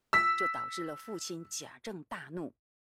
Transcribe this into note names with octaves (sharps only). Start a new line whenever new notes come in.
E6 B6